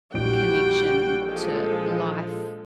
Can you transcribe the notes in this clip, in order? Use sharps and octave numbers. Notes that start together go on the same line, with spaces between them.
A#1 E3 G3 F#4 G5 D7
F3 G#3 A4